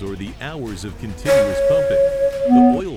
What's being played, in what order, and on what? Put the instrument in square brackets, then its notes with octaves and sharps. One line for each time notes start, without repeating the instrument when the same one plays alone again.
[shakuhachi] C#5
[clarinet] B3